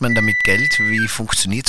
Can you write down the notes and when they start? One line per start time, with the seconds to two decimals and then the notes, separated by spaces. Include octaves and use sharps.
0.09 B6
0.98 G6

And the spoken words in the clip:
man damit Geld? Wie funktioniert